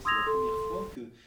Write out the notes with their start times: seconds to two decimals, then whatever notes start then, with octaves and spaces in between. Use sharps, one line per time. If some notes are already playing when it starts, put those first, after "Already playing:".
0.05 C6 D#6 E6 G#6 A#6 F7
0.27 A4 C6